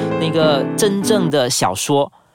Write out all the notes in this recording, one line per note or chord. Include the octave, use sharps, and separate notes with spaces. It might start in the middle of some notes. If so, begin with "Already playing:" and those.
Already playing: A2 E3 G#3 C4
C5
C3 E3 A3 D4
B2 G#3 B3 D4